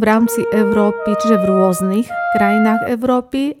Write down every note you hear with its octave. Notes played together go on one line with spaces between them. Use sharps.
A#4
D#5
F5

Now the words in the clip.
v rámci Európy, čiže v rôznych krajinách Európy